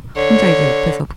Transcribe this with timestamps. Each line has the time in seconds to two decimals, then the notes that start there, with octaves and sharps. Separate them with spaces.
0.16 D3 C#5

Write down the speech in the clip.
음. 혼자 이제 옆에서